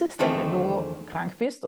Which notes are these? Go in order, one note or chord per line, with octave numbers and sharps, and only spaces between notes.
E2 D3 D#3 F3 A3 C4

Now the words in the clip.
es denn, wenn du krank bist